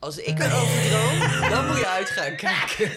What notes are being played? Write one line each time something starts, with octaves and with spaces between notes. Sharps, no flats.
D#3
B2
A5
D#6
D2
D5
C3
F2
B3
C#6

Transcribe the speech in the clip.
Als ik erover droom, dan moet je uit gaan kijken.